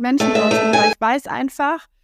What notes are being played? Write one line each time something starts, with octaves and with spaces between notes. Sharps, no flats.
A3
E5
A3
G#5